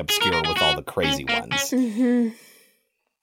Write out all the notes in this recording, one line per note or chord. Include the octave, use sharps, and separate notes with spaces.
G#4
A#4
A#4
G#4
F#4
C#4
A#3
C#4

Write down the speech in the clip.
obscure with all the crazy ones. hmm